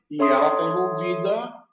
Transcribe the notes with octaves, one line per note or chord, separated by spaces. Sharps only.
A4 C#5 E5 C6 D#6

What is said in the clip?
e ela está envolvida